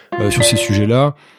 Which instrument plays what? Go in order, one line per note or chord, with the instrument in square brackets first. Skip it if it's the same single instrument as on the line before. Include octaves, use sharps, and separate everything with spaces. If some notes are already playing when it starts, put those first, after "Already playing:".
[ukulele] F4
[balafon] D5